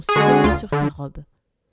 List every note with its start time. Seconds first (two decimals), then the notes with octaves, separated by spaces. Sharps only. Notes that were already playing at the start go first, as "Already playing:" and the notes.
0.09 G#4
0.16 D3 G#3 F#4
0.44 D2 F4
0.72 D3